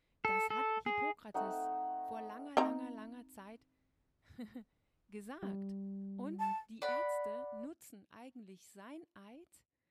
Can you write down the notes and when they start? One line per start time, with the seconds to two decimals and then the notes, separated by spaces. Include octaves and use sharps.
0.25 A4
0.50 A4
0.86 G#4
1.34 A3 C4 D#4 F#5
2.57 C4 D#4 A#5
5.43 G3
6.40 A5
6.82 D5 F#5 B5